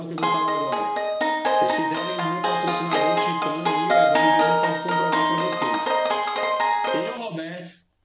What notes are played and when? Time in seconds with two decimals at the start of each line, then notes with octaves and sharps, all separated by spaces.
0.18 D#6
0.23 G#4 C6
0.48 D#5
0.72 G#4
0.96 D#5
1.21 D#4 A#5
1.45 C5 D#5 G#5
1.69 D#4 A#5
1.94 C5 D#5
2.19 F4 C6
2.44 G#4 C5 D#5
2.67 F4 D#6
2.91 G#4 C5 D#5 D#6
3.17 G#4 C6
3.42 D#5
3.65 G#4 C6
3.90 D#5 F5
4.15 D#4 G#5
4.39 A#4 D#5
4.63 D#4 A#5
4.88 A#4 D#5
5.12 D#4 C6
5.38 C5 D#5
5.52 D#6
5.62 D#4 C6
5.74 D#6
5.86 C5 A#5
5.90 D#5
6.05 D#6
6.10 G#4 C6
6.27 D#6
6.36 C5 D#5
6.43 C6
6.60 G#4 A#5
6.84 C5 D#5